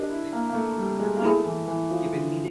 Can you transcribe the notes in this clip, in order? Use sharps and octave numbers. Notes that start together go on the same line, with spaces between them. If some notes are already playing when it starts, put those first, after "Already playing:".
Already playing: D4 G4 A#4 D#5
E4
A#3
A#3
A3
G3
G#3
A#3
A3 B3 E4 G#4
E3
E3
F3
D3